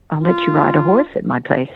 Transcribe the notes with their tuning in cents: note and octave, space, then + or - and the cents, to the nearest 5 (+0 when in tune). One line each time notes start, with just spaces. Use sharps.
F4 -15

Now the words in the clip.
I'll let you ride a horse at my place.